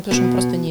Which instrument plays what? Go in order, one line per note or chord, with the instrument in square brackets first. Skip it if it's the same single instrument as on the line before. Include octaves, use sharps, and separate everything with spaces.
[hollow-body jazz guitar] B2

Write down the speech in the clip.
потому что он просто не